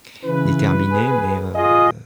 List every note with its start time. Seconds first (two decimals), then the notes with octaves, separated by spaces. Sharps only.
0.25 C#3 E3 B4
0.91 G#4
1.55 F4 G#4 D#5